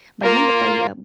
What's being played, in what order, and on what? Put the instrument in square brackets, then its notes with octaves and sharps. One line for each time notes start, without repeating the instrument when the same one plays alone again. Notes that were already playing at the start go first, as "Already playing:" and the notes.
[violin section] A#3 F4 A#4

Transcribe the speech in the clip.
បាញ់មិញវតី